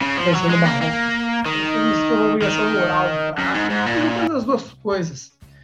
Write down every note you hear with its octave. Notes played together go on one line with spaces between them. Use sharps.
C#3
F3
F#3
G#3
A#3
A#3
D#3
D#3
F#2
G#2
G#2
A#2